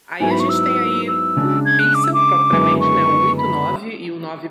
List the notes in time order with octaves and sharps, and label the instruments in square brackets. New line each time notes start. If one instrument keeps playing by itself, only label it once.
[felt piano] G#2 F#3 B3 E4 [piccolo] G#5
[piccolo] B5
C#6
E6
E6
[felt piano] C#3 G#3 D4
[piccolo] G#6
F#6
D6
E6
D6
[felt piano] F#2 D3 G#3 B3 E4
[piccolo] C#6
B5